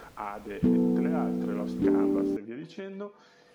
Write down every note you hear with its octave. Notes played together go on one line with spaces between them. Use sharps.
F#3 B3 E4 A4
A3 D4 G4